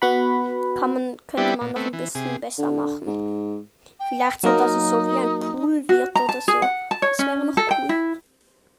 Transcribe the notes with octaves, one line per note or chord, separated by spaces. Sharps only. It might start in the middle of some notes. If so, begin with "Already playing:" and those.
B3 F#4 F#5 B5
G3 B3 C4 D4 E4 G4
A#2
A3 B3 C4
E3
C3 G#4
D3
G#2
G5
F#3 A#3 D#4 A#4
F#4
A#5
A5
G#4
F#5
A5
C#5
C#4
A4
G5
E4